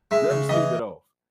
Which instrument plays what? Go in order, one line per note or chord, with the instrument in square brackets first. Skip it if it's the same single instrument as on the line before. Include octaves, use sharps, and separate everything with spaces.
[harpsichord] G#3 [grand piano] E5
[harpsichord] C#3
[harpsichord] E3 [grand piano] D#5